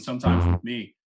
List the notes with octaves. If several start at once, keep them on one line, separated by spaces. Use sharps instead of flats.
F2